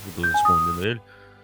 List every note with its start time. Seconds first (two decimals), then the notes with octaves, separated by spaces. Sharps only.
0.24 G6
0.34 G#5
0.45 D#6